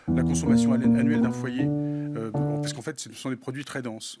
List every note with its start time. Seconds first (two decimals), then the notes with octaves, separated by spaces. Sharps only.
0.08 E2 E3
0.46 A#2 A#3
0.84 A#2 A#3
1.14 A#3
1.21 B2 B3
1.59 D3 D4
2.34 D3 D4